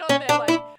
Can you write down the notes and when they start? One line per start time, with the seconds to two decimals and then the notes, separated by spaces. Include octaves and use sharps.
0.09 C#4
0.29 D4
0.48 E4